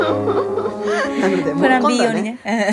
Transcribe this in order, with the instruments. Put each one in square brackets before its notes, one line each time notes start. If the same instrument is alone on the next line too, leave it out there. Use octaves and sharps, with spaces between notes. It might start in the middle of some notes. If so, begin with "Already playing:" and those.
Already playing: [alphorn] G#2
[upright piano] C#4
G4
G#3
G#3
G#3
C#4
C#4
C#4
G#3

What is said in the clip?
た。なので、もう今度はねね。